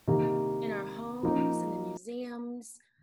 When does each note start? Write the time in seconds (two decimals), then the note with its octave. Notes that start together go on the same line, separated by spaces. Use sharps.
0.08 C3 D#3 A#3
1.23 F3 A#3 D#4